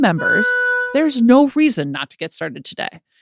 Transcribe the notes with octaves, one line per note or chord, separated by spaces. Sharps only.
B4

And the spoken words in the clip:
members, there's no reason not to get started today.